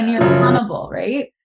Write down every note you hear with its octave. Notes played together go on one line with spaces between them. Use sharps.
F#2 C#3 F3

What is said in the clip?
then you're accountable, right?